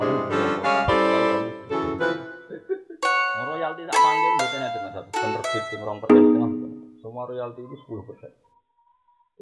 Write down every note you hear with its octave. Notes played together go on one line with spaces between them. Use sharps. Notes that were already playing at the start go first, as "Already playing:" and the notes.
E2 G2 C3 G#3 D4 G#4
D3 F3 G3 C#4 A4
G3 G#3 C#4 F5
G3 C#4 E4 A4 C5 D5
C#3 E3 F#3 A4
C3 E3 F3 B4
C#5 F#5
A4 G#5 B5
F5
F#4 A4
E5
B3 D#4 G#4